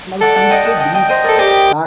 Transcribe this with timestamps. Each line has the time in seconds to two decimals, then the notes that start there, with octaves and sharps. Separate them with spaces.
0.21 A4 D5 F#5
0.36 D5 F#5
0.50 D#5 G5
0.65 F#5 A5
0.80 D#5 G5
0.94 D#5 G5
1.09 C5 D#5
1.24 A4 A#4 D5
1.38 G4 C5 D#5